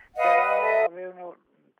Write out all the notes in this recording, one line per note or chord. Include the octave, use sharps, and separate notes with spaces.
B4 D#5 F5 F#5
B4
A4 D#5 E5